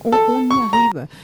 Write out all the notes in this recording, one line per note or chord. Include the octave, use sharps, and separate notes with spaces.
A4
C#6
A#5